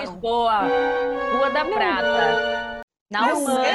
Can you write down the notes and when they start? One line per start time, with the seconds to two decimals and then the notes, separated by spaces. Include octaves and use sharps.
0.58 C#4 D#4 B4 F#5 G5
1.13 C4 C#5
1.96 A#3 A4 D5 A#5 F#6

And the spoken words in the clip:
Lisboa, Rua da Não. Prata. Na Mas Humana.